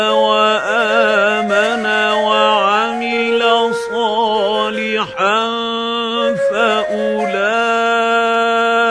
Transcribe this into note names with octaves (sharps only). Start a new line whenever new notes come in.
C#5
D#5
C5
D#5
C#5
D#5
F5
D#5
F5
F#5
F5
D#5
C#5
D#5
G#5
F#5
A#4
A#4
A#4
A#4
A#4
C5
C5
C#5
C#5
C5
F5
D#5
D#5
C#5
F5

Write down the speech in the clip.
وامن وعمل صالحا فاولئك